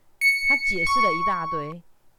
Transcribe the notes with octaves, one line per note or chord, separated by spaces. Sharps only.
C#7
C#6